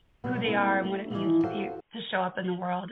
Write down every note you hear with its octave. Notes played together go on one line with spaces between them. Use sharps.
B2 F#3 G3 B3
G#3 A#3 C4 E4
A3
E3 F3 G3 A3 A#3 D#4
F#4 G4 A4 C5 F5